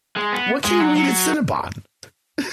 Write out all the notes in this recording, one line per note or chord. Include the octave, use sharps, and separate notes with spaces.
G#3
B3
G#3
F#3
F#3